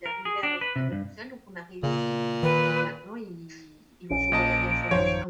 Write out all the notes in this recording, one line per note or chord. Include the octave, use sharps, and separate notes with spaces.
A#4
G#4
D4
B4
C3
G2
A#2 C#3
D#3 B4
A#1 C#4 D7
A#2 D#5 A5
A1 F#2 D#3 F3 C5 C#5